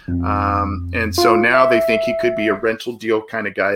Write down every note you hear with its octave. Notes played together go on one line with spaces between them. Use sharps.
F2
F4
E5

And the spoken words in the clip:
Um, and so now they think he could be a rental deal kind of guy